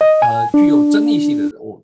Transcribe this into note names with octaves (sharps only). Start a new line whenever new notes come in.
D#5
G#5
D4